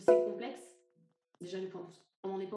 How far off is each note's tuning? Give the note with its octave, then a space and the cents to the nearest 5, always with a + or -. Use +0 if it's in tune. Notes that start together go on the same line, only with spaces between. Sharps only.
F4 +45 B4 +0 E5 +0